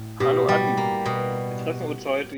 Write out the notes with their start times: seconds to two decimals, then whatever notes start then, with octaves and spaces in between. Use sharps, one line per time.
0.20 B2 G4
0.49 G3
0.77 A#3
1.06 B2